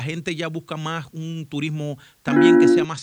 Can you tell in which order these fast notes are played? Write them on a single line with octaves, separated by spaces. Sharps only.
B3 D4 F4